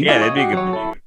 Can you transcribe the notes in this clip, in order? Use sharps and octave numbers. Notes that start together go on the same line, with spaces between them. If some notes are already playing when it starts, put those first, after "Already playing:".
E4 F4 G#4 D5
C#5 D#5
F#4 G4
F#3 C#5
E4 A4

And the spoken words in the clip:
Yeah, that'd be a good.